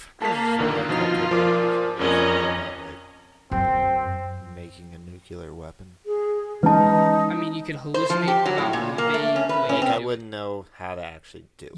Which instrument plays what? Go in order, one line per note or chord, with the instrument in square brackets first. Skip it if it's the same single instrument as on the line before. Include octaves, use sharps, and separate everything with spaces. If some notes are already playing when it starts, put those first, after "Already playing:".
[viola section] A#3 [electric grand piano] A5 B6
[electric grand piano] A#2 D3 D#3
[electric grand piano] B2 F3 D#4 [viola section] F4
[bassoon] A#2 [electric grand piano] F3 D6
[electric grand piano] F2 [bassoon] A#2 [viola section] C#4 D#5 A#5
[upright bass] F#2 [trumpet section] C4
[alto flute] G#4
[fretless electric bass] E3 G#3 C#4 [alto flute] D#4 [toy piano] B4 A5
[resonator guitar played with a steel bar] C5
F3
G4
F#3
A2
A#2
A#3
A3
C#4
B4
C#4
C4